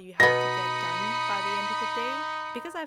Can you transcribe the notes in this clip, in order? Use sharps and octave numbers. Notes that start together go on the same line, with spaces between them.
B2 B3 D#4 B5 D#6 A#6 C#7